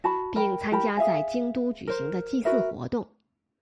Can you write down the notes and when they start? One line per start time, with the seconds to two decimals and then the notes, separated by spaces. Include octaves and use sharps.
0.04 F#4 A5 B5
0.36 A#4 G5 B5
0.72 G4 A#4 A5 B5
0.97 G#4 E5 F5 G#5
1.87 A#4 C5
2.45 F#4 A#4 B4 E5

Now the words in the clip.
并参加在京都举行的祭祀活动。